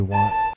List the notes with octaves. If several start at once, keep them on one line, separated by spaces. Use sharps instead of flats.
A5